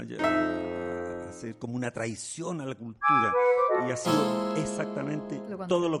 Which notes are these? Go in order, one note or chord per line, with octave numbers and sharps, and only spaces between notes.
F2 D#4 E5
G#5 D6 E6 G#6
B4 F#5
C5 D6
F4 F#4 A4 D#5
F3 G#3 A#3 E4 A4 C#5